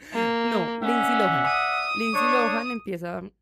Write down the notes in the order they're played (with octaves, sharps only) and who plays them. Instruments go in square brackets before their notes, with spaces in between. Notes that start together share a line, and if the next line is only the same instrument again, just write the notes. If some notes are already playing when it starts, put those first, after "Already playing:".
[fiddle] A#3
[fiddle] C#4 [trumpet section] D5 E5 F#5
[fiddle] D#6
[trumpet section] D4 C#5 C#6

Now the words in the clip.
No, Lindsay Lohan. Lindsay Lohan empieza